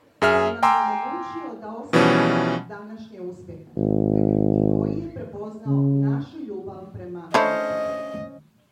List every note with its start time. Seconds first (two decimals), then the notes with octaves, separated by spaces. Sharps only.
0.22 F#2 G#4 E5 F6
0.63 G5 G#5 A#5 C6 D6 E6
1.93 B2 E3 F3 G3 C#4
3.77 G#1
5.66 C#3
7.34 A3 C#4 D4 E4 C5 C#5 D#5